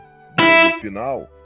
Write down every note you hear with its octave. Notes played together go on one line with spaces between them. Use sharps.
E4